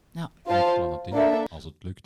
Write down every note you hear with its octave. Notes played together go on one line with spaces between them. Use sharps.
F4 C5 F5 A5
A#3 D4 A4 E5